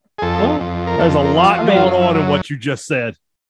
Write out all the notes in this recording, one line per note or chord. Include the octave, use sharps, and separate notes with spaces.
G#4
F2 A4
F2
A#4
F2 A4
A#4
F3
F#4
F#2 F4
E4
F#3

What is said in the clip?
Well, there's a lot I mean- going on in what you just said.